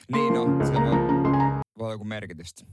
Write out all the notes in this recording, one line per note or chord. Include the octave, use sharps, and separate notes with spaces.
A#3 C6
F3
C#3
C#2
A#3 A#5
F3 A#5
C#3 A#5
C#2 C6
G#5
A#5